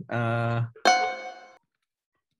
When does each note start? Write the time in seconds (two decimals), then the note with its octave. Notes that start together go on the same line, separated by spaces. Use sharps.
0.85 C5 F#5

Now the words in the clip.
Uh...